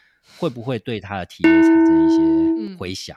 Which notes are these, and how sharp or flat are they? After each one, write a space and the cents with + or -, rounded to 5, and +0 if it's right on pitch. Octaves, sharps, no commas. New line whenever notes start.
E4 -15